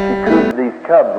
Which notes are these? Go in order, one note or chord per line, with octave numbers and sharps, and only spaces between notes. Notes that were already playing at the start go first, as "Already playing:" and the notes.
Already playing: G3
A3
B3